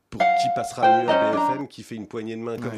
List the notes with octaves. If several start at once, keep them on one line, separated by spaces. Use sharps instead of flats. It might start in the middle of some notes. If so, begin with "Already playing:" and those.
F5 F#5
F4 C5 G5
C#4 C5 D#5 A#5
D4 A#5